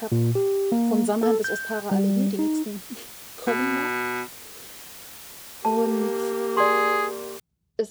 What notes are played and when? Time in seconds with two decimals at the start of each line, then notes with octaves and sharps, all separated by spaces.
0.12 A#2
0.35 G4
0.72 A#3
1.23 A4
1.44 G6
1.91 G3
2.39 D#4
3.47 B2
5.65 A#3 G4 A5
6.57 G#4 D5 C6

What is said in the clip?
habe von Samhain bis Ostara alle hier, die nächsten kommen noch. Und es